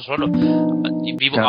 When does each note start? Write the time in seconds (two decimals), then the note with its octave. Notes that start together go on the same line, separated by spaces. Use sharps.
0.18 D4
0.26 F3
0.34 B3
0.42 D#4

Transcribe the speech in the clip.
solo. Y Vivo, Claro.